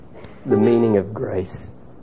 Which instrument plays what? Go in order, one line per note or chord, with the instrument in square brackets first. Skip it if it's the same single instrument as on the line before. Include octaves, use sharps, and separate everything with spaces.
[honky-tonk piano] G4